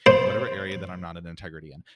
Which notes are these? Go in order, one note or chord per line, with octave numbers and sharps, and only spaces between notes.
C5